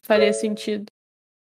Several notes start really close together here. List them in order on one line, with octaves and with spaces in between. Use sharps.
A4 C#5 E5